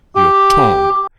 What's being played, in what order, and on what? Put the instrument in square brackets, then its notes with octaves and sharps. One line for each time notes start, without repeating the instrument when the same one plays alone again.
[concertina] G4